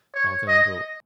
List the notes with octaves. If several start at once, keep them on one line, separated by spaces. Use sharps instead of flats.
C#5
D#5